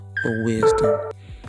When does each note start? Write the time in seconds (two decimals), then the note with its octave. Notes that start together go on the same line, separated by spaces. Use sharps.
0.17 G6
0.63 A4
0.84 D5